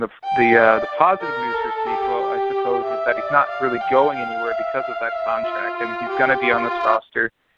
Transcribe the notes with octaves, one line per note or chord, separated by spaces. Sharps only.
G5
D5
A#4
A4
G4
G4
E5
D5
F5
G5
F5
E5
F5
E5
F4
F4
G4
F4